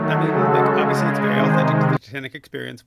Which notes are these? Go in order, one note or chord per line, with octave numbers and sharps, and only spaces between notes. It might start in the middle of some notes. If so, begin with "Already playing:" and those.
Already playing: D#3 F#3 A3
C#3 G#3 F#4 A4
C3 D#3 G#3 G#4 C5